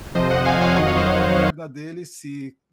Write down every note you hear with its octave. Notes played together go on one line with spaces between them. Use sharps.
F2 C3 F3 C5 D#5
D#5 F#5
F5 G#5
C#5 F5
F2 D#3 F#3 D#5 F#5
C#5 F5
C5 D#5